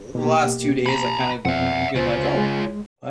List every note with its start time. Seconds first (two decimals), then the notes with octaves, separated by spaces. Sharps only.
0.15 B2 A#3 G4
0.86 A#5 B5
1.45 F2 B2 C4 E5 F#5
1.95 D2 C#3 F4 C5
2.37 G#3